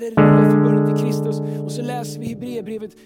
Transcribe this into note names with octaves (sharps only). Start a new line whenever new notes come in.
D3 G#3